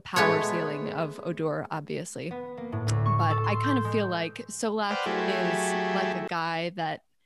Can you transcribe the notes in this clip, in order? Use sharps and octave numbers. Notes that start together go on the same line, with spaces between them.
G#3 A3 B3 C#5
B3
A#3
A2
D2
C#6
A4
C6
G6
G#3
B4 C5 D5 F#5 G5 F6
F#3 A3 E4 G4 G#4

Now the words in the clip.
power ceiling of Odor, obviously. But I kind of feel like Solak is like a guy that